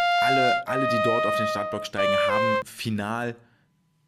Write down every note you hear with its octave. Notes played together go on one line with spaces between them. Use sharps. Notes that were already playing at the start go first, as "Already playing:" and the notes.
Already playing: F5
D#5
D5
C5